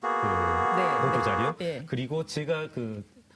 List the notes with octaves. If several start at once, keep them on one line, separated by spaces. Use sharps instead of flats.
A#3 B3 F#4 G#4